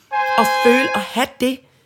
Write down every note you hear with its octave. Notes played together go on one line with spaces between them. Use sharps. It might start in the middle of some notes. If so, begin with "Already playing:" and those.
C5 G#5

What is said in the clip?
Og føle og have det